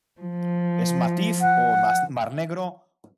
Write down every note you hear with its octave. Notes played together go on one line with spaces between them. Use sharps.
F3
F#5